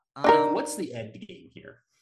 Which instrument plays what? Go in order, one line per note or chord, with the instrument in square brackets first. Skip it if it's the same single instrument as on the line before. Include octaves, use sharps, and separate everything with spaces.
[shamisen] D4 D#4 A#4